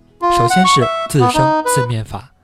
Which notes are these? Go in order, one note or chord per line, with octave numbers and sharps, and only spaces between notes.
F4
F#5
C#6
E5
B3
D#4
B4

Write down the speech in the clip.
首先是自生自灭法。